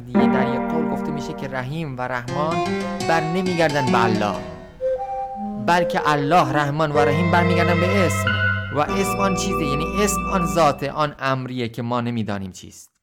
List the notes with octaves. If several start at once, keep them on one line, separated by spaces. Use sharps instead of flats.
G3 A#3
F3
F4
G3
F3
F#4
D#4
A4
F#3
D#4
E2
C5
G5
G#3
C5
A#4
D#4
G2 A#4 C5 D#5 E5
F6 F#6
A#1 G3 B3 D6 E7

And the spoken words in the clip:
در یک قول گفته میشه که رحیم و رحمان بر نمیگردن به الله. بلکه الله رحمان و رحیم برمیگردن به اسم. و اسم آن چیزه؟ یعنی اسم آن ذاته آن امریه که ما نمی‌دانیم چیست.